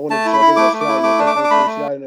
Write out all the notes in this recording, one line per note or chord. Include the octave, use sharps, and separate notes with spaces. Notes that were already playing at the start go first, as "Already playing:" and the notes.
A3 A5
E4
B5
E4
A3 D6
A3
D6
E4
A3 D6
D4
D6
D4
D6
A3 B5
A3